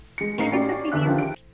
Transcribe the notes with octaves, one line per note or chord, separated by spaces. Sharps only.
G#3 C#7
A2 A#3 D#4 C7 C#7
C#4 F#4 G4 C#5 D5
E2 D3 E5 F#6
D#3 F3 G4
D7